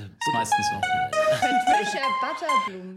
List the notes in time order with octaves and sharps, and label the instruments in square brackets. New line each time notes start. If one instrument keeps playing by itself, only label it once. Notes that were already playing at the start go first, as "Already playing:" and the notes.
[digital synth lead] A#5
G#5
F#5
D#5
F#5
F#5
G#5
C6
C6